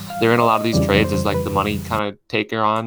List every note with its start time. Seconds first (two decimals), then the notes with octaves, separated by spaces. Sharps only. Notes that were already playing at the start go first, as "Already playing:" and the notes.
Already playing: G#2 E3 G3
0.10 F5
0.42 D#5
0.73 F2 C#3 E3 G3 D5
1.04 C5
1.34 B4